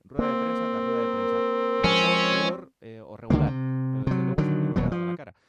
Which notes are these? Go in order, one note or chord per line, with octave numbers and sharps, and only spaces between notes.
A#3 C4
A#4
F3 G#3 C#4
C#2 D3 D#3 A#3
C3
C3 F#3
D3 D#3 F#3
D#1 B2 F#3
F3